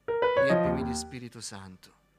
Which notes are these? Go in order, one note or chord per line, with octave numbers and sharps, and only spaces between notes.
A#4
B4
C#5
F3 D#5
D#2
D#2